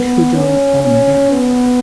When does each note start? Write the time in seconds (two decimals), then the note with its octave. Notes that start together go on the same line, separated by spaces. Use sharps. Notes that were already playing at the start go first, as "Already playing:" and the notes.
Already playing: B3
0.34 C#4
0.83 C#4
1.31 B3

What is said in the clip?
شجاع آمده اند.